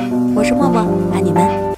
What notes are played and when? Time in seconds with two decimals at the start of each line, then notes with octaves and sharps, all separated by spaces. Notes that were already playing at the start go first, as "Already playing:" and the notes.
Already playing: B2 G3 F5
0.11 B2
0.36 D4
0.61 F3
0.86 G2
1.11 G2
1.35 G3 A5